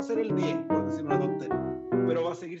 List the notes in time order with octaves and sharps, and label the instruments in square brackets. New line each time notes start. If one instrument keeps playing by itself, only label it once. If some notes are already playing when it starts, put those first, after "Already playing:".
Already playing: [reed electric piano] C#4
D#4
[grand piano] D3 F#3
[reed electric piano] E4
[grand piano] G2 [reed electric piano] D#4
[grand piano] D3 F#3 [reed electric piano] G4
[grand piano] C2 [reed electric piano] F#4
[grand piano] B2 G3 [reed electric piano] F4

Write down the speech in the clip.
a ser el 10, por decir una tontera. Pero va a seguir